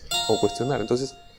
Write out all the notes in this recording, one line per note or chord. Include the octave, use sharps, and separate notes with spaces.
F5 A#5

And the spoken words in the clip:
O cuestionar. Entonces,